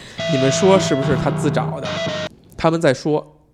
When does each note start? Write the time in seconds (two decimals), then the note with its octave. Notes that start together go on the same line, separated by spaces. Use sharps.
0.19 G#2 E3 E5
1.02 F#2 D#3 F#3
1.85 G2 D3 F3 D#5
1.97 E5
2.08 D#5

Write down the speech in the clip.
你们说是不是他自找的？他们在说，